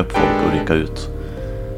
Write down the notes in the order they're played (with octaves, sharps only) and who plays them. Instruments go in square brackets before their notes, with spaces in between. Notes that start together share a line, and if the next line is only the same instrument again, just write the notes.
[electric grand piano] G#3 D4 G4 A4 B4 G5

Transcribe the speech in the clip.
upp folk och rycka ut.